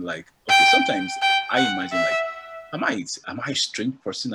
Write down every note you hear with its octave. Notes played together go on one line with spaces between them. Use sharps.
G5
G5
F#5
E5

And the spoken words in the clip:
Like, okay, sometimes I imagine like, am I am I a strange person?